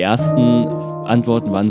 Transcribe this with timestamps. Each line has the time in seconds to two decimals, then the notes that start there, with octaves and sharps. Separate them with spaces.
0.19 D#3 D4 D#5
0.70 F4
1.32 D#4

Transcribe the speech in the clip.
ersten Antworten waren